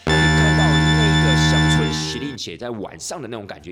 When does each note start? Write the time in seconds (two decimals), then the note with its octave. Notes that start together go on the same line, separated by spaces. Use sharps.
0.07 D#2 A6